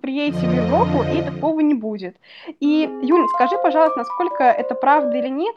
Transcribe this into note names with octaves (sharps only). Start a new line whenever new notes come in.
F2 D3 F3 D#5
C4
G#4
C6
F5
C5
D6
B5
D5
C5
D5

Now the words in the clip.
приедете в Европу, и такого не будет. И, Юль, скажи, пожалуйста, насколько это правда или нет,